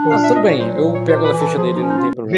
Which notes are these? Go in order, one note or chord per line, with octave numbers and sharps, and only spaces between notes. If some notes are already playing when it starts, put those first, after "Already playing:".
Already playing: D4
A#2 F5
E5
A#2 D#5
C#5
F#3 C5
C5
A#2
C#5
C3 C5
B4
E3
A4
F3 G#4
D#4
C#4
D#4
F4